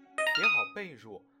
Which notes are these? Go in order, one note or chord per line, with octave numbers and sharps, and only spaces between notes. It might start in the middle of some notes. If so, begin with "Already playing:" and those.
D#5
A#5
F6
D#6